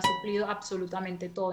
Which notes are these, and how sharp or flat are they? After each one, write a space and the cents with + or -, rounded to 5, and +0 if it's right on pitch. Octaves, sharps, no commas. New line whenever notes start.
B5 -15